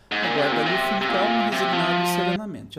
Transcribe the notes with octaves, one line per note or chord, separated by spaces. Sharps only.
G#2
A#2
C3
A#2
C3
C3
A#2
C3
F3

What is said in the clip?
aguarda-lhe o fim calmo, resignado e serenamente.